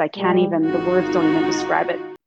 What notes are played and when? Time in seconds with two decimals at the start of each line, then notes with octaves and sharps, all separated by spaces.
0.16 A#2 G3 G#3
0.66 G#1 D#4 F4 F#4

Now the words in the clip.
I can't even the words don't even describe it